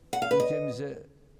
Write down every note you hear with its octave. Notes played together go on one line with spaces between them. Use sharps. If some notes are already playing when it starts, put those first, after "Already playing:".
F#5
F5
B4
D#5